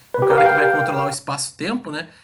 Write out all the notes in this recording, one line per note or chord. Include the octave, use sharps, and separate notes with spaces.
B4
G4
A#4
F5
G5